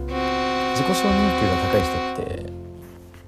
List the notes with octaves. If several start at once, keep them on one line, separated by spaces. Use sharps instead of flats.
C4 F#4